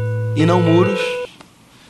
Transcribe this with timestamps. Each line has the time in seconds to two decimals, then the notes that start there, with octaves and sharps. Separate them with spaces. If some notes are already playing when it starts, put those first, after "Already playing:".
Already playing: A2 B4
0.40 A4
0.53 B4
0.66 A4 C5
0.83 B4
1.00 B4